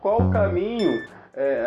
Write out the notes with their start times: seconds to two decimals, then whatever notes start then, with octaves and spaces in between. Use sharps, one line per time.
0.19 F#2
0.79 A6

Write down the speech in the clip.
qual caminho é,